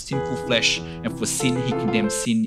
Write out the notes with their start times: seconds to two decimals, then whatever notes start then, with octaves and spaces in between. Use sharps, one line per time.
0.12 E2 G#4 B4
0.44 C3 E3
0.76 E2
1.08 C3 E3
1.39 E2 F4 A4
1.55 G#4 B4
1.71 C3 E3 F4 A4
1.87 F4 A4
2.03 A4 C5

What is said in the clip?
sinful flesh. And for sin, he condemned sin